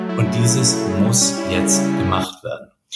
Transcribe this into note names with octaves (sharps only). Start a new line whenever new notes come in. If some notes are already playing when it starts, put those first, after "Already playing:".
Already playing: F#3 A3
E4
C#3
F#3
A3
E4
C#3
G3
C#4
E4
C#3
G3
C#4
E4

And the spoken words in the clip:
Und dieses muss jetzt gemacht werden.